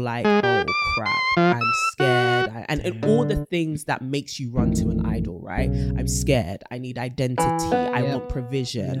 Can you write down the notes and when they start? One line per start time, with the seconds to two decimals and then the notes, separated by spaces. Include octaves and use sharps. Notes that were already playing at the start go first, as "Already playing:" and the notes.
0.24 G#3
0.43 G4
0.68 D6
1.06 C6
1.37 F3
1.61 E6
2.00 F#4
3.03 D3
4.57 A1 F2 A2 D#3
5.58 B1 C#3
7.38 E3
7.72 B3